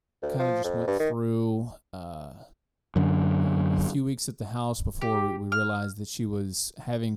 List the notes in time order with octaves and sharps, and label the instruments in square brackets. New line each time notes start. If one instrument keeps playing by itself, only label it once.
[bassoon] D2
F3
F2
G2
D#3
[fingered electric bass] F#2 D3
[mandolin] G4
F6